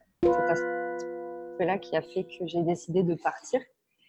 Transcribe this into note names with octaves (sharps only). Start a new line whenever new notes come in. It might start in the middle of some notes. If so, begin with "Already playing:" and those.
F4 B4